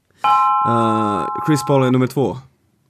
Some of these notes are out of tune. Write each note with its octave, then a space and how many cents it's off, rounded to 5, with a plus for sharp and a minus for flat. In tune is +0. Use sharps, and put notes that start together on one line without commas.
G#5 +10 C6 +0 E6 +20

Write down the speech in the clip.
Eh, Chris Paul är nummer två.